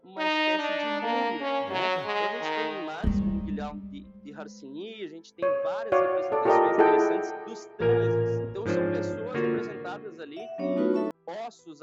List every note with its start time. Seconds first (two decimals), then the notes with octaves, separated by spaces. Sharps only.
0.18 D#4
0.59 D4
1.03 A#3
1.41 C#4
1.70 F#3
2.05 G#3
2.41 D#3
3.04 G3 G#3
5.42 C#5
5.92 F#4 C#5 D5 F5
6.32 A4 D5
6.45 F4 G4 A4 A#4 D5 D#5
6.78 E4 G#4 A4 D#5 F#5 G5
7.80 A1 A#2 A#3 A#4 G#5 A#5
8.66 G#2 F3 C#4 D4 C5
9.34 D3 A#3 F4 F#4
10.37 E5 F#5
10.58 F#3 B3 C#4 D4 C#5
10.76 A3 B3 D#4 F4 F#4 B4
10.93 A4 E5 A5 C#6